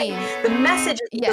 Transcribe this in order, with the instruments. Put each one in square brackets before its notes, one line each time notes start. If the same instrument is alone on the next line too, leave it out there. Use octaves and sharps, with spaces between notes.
[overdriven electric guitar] B3 [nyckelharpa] A4 C#5
[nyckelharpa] C4 [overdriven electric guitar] D#4 G#4